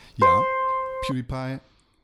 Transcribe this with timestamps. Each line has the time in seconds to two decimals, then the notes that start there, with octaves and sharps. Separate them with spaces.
0.22 C5